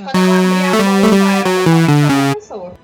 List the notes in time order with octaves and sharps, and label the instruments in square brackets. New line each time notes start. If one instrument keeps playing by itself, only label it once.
[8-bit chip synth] F#3
A3
G3
A3
G3
F#3
E3
D3
C#3